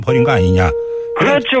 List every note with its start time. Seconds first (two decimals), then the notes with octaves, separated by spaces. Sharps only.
0.09 A#4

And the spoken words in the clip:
벌인 거 아니냐. 그렇죠,